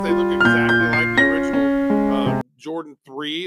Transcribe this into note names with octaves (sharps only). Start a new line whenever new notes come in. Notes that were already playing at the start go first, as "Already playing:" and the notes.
Already playing: G3
F4
F6
A#2 G6
G6
F4
C7
C#4 A#6
C#4
G#3
C3